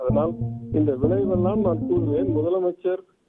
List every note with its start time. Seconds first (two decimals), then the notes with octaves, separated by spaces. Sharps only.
0.09 A#2 A3
0.25 A#3
0.41 A#2
0.72 A2
1.03 A2 B3
1.13 C#4
1.24 G#3
1.34 A2 G3
1.45 A3
1.55 A3
1.65 A2 A#3
1.81 C4
1.97 A2 C#4
2.07 D4
2.18 C#4
2.28 A2 D4